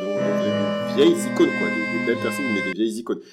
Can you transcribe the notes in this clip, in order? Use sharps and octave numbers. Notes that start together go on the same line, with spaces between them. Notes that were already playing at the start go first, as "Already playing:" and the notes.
Already playing: D5
C3 E3 G#3
A2 E3 G#3
B2 G#3
B2 G#3 C5
B2 G#3
B2 G#3
A2 G#3 C5